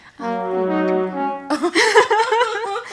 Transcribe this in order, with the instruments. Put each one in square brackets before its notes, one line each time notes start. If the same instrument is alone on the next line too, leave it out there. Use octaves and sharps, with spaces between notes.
[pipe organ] F#3 [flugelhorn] A#3
[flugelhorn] D#4
C#4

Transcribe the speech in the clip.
啊！韦伯真可怜，